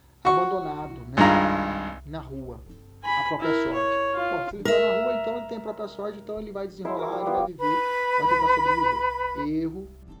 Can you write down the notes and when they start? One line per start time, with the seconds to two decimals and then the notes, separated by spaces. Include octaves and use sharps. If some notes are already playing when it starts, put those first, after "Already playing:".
0.25 F#4 C#6
1.17 G#1 G2 F4 A#5
3.03 G#5 B5
3.40 E4 A#4
3.73 C#5
4.14 F4
4.65 A#4 E5
6.85 G#3 E4 C5 B5
6.97 E4 F#4 A#4
7.10 G3 G5
7.26 G3 B3 F4 D5
7.61 B4 B5